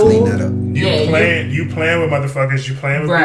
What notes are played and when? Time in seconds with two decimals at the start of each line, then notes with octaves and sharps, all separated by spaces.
0.06 G2 B2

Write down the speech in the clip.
Clean that up. You Yeah, you- playing you playing with motherfuckers, you playing with Right.